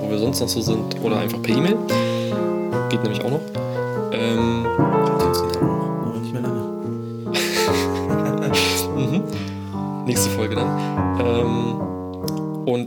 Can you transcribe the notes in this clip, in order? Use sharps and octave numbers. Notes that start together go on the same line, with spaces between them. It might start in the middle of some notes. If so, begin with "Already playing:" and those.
Already playing: C#3 D5
F#2
C#3 F#3
A#2
F3 G#3
A#2 C5
F3 G#3
B2 B4
G#3
B2 C5
B4
G#3 A4
B4
F2 A#4
A#4
C#3 E3 G3
A4
F2 A4
C#3 E3 G3
A#2
F3 G#3
A#2
F3 G#3
A4
F#2 G#4
D#3 G#3
F#2 A4
D#3
G#3
G2
D3 G3
G2 B4
D3 G3
F#2
D#3 G3
F#2
D#3 G3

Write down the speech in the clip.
wo wir sonst noch so sind oder einfach per E-Mail. Geht nämlich auch noch. Ähm, iTunes geht auch noch, aber nicht mehr lange. Mhm. Nächste Folge dann. Ähm, und